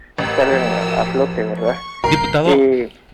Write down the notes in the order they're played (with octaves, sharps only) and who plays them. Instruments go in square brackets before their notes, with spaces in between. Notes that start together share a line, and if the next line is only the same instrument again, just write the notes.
[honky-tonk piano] A1 [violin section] G4 A#4 E6
[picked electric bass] F3
[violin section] C#6
[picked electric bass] G1 C2 [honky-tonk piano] A#4 [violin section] G6 C7